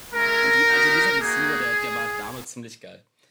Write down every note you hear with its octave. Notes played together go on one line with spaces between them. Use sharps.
G#3 C#4 E4 A#4
B3 D#4 F#4
A#3 D#4 F#4 G#4